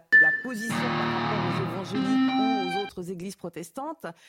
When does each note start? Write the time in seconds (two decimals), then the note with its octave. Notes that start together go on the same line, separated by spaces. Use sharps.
0.13 A6
0.70 D#2 A#2
1.95 C4
2.29 G5